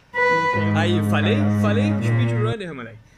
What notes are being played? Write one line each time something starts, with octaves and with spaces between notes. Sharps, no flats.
B4
G#2
A#2